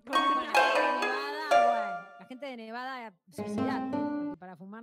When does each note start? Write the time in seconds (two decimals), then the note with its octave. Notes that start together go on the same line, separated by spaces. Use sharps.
0.13 D#4 C#6
0.54 A3 C5 G#5
0.75 D#4 B4 D5
1.02 G#4
1.51 D5 F5
3.38 G#3
3.58 C4
3.93 D4